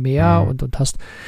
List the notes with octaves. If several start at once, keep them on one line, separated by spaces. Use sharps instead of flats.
G2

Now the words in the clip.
Meer und, und hast